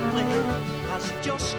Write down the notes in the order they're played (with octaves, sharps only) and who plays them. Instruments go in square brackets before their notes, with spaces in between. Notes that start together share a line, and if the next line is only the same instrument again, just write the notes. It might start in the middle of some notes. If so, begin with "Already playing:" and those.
[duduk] A#3
B3
[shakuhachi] A#4
[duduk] C4
B3